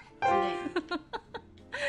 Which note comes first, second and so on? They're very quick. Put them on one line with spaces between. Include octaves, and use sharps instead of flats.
G5 C5 F4 G4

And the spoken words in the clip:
之类的，